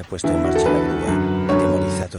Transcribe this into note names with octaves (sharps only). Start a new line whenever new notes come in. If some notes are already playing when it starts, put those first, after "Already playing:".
E2 D3 E4
E4
F#4
A4
E2 D3 B4
F#2 D3
F#2 D3 C#5